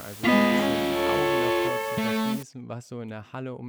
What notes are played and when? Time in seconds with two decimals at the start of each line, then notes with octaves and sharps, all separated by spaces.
0.24 G#3 B3 F4 D#5
0.62 C#4
0.94 A4 C#5
1.98 A3